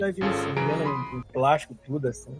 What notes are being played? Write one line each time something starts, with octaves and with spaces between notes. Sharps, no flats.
G#1 C#4 F4 G#4 A4
C#3 E3 F#3 G#4 A#5 D7
B5 C6 D#6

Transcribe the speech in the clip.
dadinho sim, vinha num, num plástico, tudo assim.